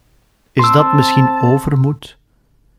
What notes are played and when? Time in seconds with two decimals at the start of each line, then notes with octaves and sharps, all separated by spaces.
0.59 C4 A5 C6 E6